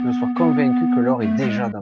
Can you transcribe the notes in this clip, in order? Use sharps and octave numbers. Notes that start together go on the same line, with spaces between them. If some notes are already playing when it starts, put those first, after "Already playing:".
Already playing: B3
B3
A3
G#3